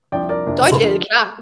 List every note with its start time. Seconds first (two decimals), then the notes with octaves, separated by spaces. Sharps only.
0.12 C2 C3 F3 D4 D5 G5
0.29 A#4 D5
0.47 F2 C3 A#3 D4
0.82 D3 F3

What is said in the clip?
Deutsch, so. ja, klar.